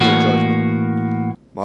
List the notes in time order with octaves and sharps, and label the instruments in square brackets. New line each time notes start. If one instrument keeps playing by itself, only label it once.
[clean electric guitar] A2 E3 A#3 F#4